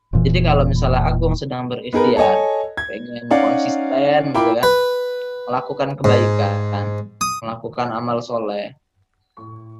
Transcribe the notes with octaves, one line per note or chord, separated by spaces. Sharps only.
E1 A#2 E3
B3 D#4 G#4 A#4 B4
A4 C#5 D#5 G#5
G#6
C#4 D#4 D5 F5 F#5
E4 F4 A#4 G5 B5 D6
B4
G#2
D#6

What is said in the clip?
Jadi kalau misalnya Agung sedang berikhtiar, pengen konsisten gitu kan, melakukan kebaikan, melakukan amal soleh,